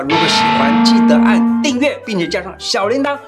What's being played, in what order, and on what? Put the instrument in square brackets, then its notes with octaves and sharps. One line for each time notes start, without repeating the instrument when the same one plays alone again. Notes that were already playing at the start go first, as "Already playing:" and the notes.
[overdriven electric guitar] A#3 A4